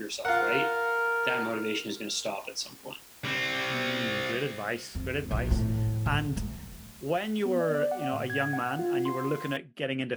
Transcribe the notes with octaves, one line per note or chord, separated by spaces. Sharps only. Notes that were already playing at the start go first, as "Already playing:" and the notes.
F4 A#4 F#5
G3 C4
F2
A#1
A2
D3
A3
B3
D5
D5
F#5
A2
G#6
F#5
F4
C6